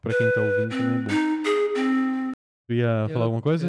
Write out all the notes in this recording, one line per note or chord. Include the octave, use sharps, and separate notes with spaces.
B4
C4
D#4
G#4
C4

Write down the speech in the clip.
Pra quem tá ouvindo também é bom. Tu ia falar alguma coisa?